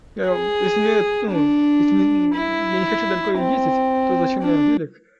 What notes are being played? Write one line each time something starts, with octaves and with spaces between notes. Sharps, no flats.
G#4
D4
E4
C4
D4